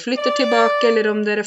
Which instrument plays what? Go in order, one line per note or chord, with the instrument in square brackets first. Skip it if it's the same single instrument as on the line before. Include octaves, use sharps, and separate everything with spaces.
[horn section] D5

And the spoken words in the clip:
flytter tilbake eller om dere